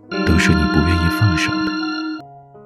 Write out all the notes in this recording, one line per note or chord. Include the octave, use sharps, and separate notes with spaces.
F#3 G3 D#4 F4 F6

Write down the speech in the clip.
都是你不愿意放手的。